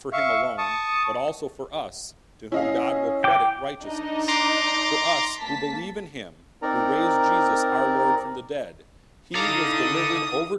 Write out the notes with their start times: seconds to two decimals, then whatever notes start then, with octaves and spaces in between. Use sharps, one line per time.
0.13 E5 F5 C#6
0.58 A5 C#6 D#6
2.52 C#4 E4 D#5 F5
3.24 G5 D6
3.83 D4 D#4 D#5
4.28 A#5 C6 D6
5.40 A#3 A5 B6
6.62 C4 D#4 A#4 D5 A#5
9.35 D#4 E4 A4 D5 F5 A#5 D6 D#6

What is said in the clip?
for him alone, but also for us, to whom God will credit righteousness. For us who believe in him, who raised Jesus our Lord from the dead, he was delivered over